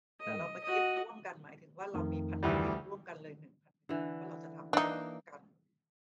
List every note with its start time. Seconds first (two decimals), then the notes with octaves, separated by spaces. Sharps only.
0.20 D#5
0.64 F#4 D#5
1.94 F2 D#3 A3
2.43 D2 E3 G3
3.89 D3 E3
4.73 E3 A#3 D4 D#4